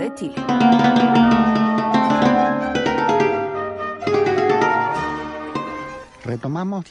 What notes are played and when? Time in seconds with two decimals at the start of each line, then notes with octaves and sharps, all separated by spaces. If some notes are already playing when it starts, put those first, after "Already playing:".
Already playing: C#4
0.37 C4
0.49 B3
0.60 A#3
0.72 B3
0.79 A#3
0.84 B3
0.96 A#3 B3
1.15 A#3
1.31 A3
1.55 A3
1.78 A3
1.94 C4
2.10 D4
2.22 B3 C4
2.75 B4
2.86 A#4
2.98 A4
3.09 G#4
3.20 G4
4.07 G#4
4.14 G4
4.26 F#4
4.38 G#4
4.49 A4
4.61 A#4
5.55 C5